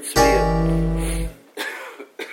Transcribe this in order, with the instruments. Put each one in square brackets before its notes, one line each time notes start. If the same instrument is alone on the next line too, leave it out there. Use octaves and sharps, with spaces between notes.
[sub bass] G1 [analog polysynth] E3 [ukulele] C#4 D#5 G#5 [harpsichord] G4 A#4 D5